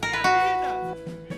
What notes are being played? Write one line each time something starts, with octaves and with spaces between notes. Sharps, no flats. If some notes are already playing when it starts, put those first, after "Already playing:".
A#4
B4
F#4